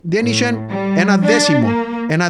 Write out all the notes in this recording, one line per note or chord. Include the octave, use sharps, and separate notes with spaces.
A2
G3
D4
A#3